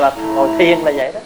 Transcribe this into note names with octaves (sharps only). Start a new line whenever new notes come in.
A3 E4 A#5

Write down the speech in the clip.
là ngồi thiền là vậy đó.